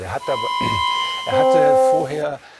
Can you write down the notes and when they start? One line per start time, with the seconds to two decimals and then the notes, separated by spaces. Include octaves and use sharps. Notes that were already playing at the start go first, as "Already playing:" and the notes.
0.22 B5 C6
1.32 C4